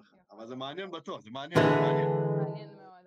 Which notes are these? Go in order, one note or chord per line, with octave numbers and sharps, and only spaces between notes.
D3 E3 G#3